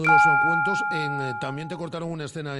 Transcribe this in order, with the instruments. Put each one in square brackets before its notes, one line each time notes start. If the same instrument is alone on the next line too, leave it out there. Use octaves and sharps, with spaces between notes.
[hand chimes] G#5 F6 D7